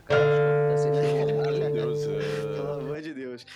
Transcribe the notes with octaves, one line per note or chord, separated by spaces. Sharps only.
D3 F5